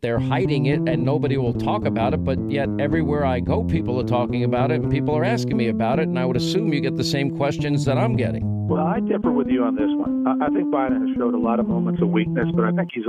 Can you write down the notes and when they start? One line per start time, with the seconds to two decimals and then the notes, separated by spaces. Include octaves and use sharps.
0.17 C3
0.45 D3
0.72 E3
0.91 D3
1.00 C3
1.27 B2
1.38 C3
1.47 B2
1.55 A2
1.82 G#2
2.01 G#2
2.10 F2
2.37 A2
2.65 G#2
2.92 E2
3.19 F2
3.47 F2
3.75 G#2
4.02 A2
4.30 B2
4.57 B2
4.84 C3
5.12 B2
5.53 A3
5.94 F3
6.36 E3
7.59 D3
7.87 B2
8.14 A2
8.42 G#2
8.69 F3
8.96 G#3
9.24 B3
9.45 B3
9.51 C4
9.79 D4
10.06 C4
10.47 D4
10.89 C4
11.16 B3
11.43 A3
11.61 G#3
11.71 F3
11.98 F3
12.26 E3
12.42 E3
12.54 F3